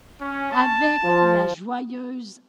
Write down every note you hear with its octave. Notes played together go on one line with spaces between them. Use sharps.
C#4
A5
F3 F4